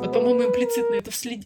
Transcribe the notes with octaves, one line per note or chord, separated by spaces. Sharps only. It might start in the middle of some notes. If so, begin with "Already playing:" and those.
Already playing: B2 G#3 B3
B4
A#4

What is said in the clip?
Вот, по-моему, имплицитно это в, след...